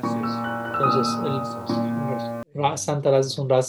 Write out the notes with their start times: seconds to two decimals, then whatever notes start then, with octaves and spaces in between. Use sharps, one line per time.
0.03 A#2 C#6
0.23 E6
0.44 F#6
0.65 F#6
0.74 E6
0.83 A#2 D#6
0.92 E6
1.69 A#2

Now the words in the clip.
Entonces, el Santa Rasa es un